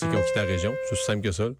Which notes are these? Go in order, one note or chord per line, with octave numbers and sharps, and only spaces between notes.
E3
C5